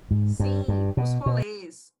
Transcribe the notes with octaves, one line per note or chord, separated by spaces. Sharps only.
G#2
G2
G2
B2
B2